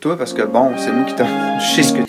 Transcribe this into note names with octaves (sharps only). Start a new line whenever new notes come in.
F3 A#3 C#4
G3 C#4 D#5 G5
D#3 G#3 C#4 F5 G#5
D#3 A#3 C#4